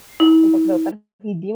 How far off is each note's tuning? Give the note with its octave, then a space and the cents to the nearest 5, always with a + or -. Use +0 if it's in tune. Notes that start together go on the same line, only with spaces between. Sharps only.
E4 -40